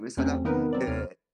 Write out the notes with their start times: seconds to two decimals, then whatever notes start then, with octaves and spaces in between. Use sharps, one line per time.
0.17 E2 C3 F#3 A3 C4 C#4
0.44 D#3 A#3 B3 D#4 A#4 B4
0.73 F#3 C4 D5
0.87 D#2 C3 F6